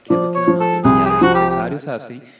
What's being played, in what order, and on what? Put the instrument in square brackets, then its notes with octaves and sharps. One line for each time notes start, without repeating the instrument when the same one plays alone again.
[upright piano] F3 [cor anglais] D5
[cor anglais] C#5
[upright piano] F3
[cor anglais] A4
[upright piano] C2 [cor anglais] G#4
[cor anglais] G4
G#4
[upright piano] F3 [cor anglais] F#4
[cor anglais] G4
G4